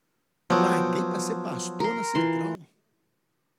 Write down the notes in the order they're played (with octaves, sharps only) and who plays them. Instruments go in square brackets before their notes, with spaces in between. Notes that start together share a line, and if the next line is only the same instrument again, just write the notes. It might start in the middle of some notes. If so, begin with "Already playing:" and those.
[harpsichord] F3 F#3 [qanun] B3 G5
[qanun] A#4 C6
E3 F4 C6